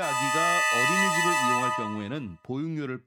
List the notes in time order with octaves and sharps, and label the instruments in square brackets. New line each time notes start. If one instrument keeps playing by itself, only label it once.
[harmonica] D#5 A5 B5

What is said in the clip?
아기가 어린이집을 이용할 경우에는 보육료를